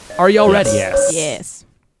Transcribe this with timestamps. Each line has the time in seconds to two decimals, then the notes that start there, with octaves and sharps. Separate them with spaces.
0.10 D#5
0.38 C#5
0.65 C#5
0.94 C#5